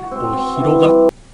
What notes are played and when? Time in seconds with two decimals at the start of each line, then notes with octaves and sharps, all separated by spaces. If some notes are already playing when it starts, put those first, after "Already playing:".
Already playing: F#4
0.11 C4
0.33 C4
0.56 E3
0.78 G3